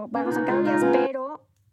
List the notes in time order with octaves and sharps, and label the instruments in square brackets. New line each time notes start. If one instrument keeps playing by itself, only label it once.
[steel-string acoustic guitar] B3 [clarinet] C#4
[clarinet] F4
[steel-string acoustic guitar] C#3 [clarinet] D#4
[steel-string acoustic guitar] G#3 [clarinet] F4
[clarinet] D#4 [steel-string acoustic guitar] F4
[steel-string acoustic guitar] B3 [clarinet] C#4